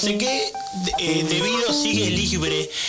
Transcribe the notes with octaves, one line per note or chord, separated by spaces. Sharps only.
G#3
G5
G5
D#3
B4
D4
G#2
D#2
G4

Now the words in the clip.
sé qué, eh, debido sigue libre.